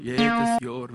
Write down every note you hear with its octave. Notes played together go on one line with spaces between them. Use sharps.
A#3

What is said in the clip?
jedes Jahr